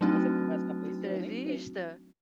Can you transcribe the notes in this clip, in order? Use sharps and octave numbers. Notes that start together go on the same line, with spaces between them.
F#3 A3 C4 D4 D#4 F#4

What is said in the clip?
Que você conversa com a de pessoa. sei. entrevista.